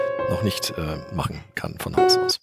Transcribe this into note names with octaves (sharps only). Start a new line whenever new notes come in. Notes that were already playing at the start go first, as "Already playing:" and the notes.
Already playing: C5 C#5
C5
F#4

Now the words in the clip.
noch nicht äh, machen kann von Haus aus.